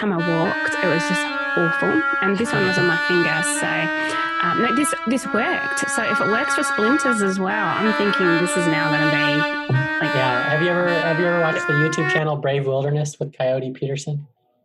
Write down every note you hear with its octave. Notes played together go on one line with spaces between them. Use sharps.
D4
D#4
D4
C#4
D4
D4
D#4
E4
C#4
D#4
E4
D4
C#4
D4
D4
D#4
D4
C#4
D4
D#4
F4
F#4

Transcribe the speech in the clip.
time I walked, it was just awful. And this one was on my finger. So um, no, this this worked. So if it works for splinters as well, I'm thinking this is now going to be like. Yeah. Have you ever have you ever watched the YouTube channel Brave Wilderness with Coyote Peterson?